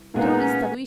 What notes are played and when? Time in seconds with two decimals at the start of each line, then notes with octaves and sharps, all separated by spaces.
0.14 A#2 G#3 B3 D#4 F4 G#4
0.39 C#4